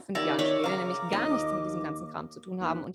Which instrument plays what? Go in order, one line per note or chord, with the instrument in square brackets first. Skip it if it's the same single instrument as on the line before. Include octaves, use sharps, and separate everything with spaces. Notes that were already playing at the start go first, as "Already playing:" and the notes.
[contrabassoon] D#3 [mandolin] E4 G4 D5 [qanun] A#5
[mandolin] C#5 D5 [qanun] E5
[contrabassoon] C#3 [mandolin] F5 A#5 [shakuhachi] D6
[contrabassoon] D#2 [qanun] D#5
[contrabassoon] D#2 [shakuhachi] B4